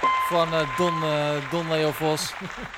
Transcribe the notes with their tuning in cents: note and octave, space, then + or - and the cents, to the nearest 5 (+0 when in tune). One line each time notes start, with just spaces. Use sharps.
C6 -20